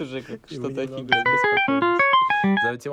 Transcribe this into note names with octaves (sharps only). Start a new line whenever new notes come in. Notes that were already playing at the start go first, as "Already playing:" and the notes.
G5
B4
G#4
G5
C#4
F4
C#5
C6
G#5
G3
G#5